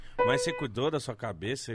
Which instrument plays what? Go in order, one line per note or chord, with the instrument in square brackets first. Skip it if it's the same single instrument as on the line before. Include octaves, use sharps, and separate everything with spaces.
[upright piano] B4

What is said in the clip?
Mas você cuidou da sua cabeça?